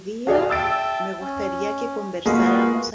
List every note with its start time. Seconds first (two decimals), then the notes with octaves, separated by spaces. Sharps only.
0.27 F#4 G#4 D5 F5
0.50 E5 G5 A5 E6 A6 D7
1.21 C#4
2.26 G#3 A#3 F4 F#4 B4